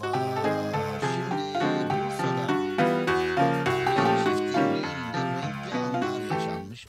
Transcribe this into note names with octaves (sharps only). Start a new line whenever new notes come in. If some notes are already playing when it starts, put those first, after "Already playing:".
F#4
C3 G4
A4
D#3 G#3 C4 G#4
C#2 A4
C3 F3 G#4
G2 G4
F4
D3 F3 G#3 C4 F#4
C#2 G4
C3 F3
G2 F#4
E3 G3 B3 F4
E2 F#4
C#3 F3 A#3 F4
C2 F#4
G4
A#2 F3 A3 C#4
G4
G#2 F#4
D#3 G3 A#3 C#4 F4
F2
C3 F3
C#2
B2 F#3 B3
F4
G#2 F#4
E3 A3 G4